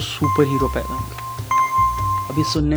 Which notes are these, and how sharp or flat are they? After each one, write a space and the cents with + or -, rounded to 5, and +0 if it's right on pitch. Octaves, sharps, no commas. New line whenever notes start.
C6 +5
C6 +5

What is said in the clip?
सुपर हीरो पैदा होंगे। अभी सुनने